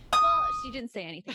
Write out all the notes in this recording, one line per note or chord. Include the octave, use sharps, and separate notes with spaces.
D#6